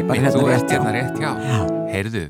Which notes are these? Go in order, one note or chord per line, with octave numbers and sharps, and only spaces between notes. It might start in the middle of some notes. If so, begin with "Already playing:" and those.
Already playing: C#4 A4
C#3
E3 C#5
E3
B4
C#4
E3 F#4
C#4
E3
A2
A2
A3
E3 E4
E3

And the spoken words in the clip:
er bara einmitt, hérna þú rétt ert hjá. hérna rétt hjá. Heyrðu,